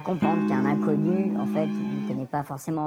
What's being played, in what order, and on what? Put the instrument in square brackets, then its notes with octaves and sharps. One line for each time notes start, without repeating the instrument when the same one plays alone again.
[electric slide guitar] G#3 D#4 F#4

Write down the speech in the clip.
comprendre qu'un inconnu, en fait, ne connaît pas forcément